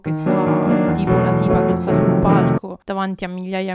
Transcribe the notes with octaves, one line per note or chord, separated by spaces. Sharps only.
D#3
F#3 A#3 D4
D#3
F#3 A#3 D4
E2
B2 F#3 A3
E2
B2 F#3 A3
F2
C3 D#3 F#3 A3
F2
C3 D#3 F#3 A3